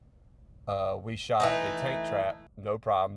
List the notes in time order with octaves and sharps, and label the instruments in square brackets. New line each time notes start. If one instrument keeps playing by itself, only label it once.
[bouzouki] E3 A3 D#4